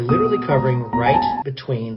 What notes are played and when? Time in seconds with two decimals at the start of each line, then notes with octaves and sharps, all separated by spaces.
0.09 B2 D#6
0.51 G#3 A#5
0.93 B2 A#5
1.06 G#5
1.14 A5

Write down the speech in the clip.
literally covering right between